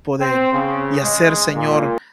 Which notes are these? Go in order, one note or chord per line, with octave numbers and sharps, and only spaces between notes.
C4
C#3
G#3
A#2